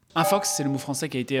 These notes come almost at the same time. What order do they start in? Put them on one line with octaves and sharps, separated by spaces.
D#6 G5 D5 G#5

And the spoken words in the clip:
Jeg c'est le mot français qui a été...